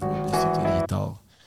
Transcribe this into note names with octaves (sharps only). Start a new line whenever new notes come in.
G#1 F#4
E3 F#4
E4